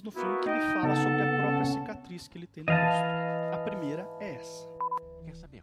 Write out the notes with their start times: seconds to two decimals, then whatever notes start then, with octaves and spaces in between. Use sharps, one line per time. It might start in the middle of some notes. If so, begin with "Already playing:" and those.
0.15 A#3 B3 E4 F#4
0.46 D#4 D#5 G5
0.83 C#3 B3 A4 F#5 A5
1.38 C#4
2.68 E3 D#5 F5 A5